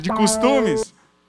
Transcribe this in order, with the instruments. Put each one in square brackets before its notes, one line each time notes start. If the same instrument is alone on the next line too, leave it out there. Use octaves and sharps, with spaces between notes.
[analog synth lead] A3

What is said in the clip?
de costumes.